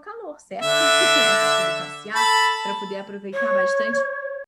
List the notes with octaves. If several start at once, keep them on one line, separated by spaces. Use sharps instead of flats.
D3 E5
A4 B5
C#5